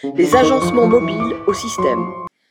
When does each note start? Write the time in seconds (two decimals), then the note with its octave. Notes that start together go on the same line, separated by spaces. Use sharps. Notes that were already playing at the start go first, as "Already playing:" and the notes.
0.03 C#3
0.22 D3
0.32 C#6
0.42 D#3
0.62 F3 C#6
0.81 F3
0.91 C#6
1.01 E3
1.20 D6
1.49 C#6
1.78 F#3 C6
1.97 F3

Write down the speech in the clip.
les agencements mobiles au système.